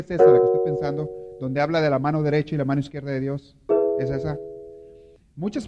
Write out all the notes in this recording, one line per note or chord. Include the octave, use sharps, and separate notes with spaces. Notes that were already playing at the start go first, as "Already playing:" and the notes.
F#4 A#4 C#5 F#5
E4 G#4 B4 E5